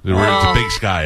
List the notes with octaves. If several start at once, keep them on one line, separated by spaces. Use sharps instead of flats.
A4 B5
B5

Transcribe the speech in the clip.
We're- it's a big sky.